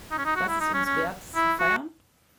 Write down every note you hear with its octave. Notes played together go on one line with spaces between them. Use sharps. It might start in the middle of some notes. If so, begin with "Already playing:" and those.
D#4
C#4
D#4
F#4
E4
D#4
C#4
C#4
E4
F#4